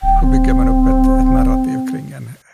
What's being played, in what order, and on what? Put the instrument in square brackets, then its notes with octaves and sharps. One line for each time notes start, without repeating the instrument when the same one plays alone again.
[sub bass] D1 [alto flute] G5
[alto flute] C4